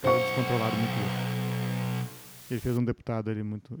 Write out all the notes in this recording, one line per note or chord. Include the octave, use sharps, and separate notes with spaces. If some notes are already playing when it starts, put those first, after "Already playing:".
B1 C5 F#5 C#6